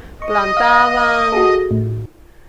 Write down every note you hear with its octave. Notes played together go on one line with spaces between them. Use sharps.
D#5 C#6
F5 D#6
F#4 G#4 A4
A2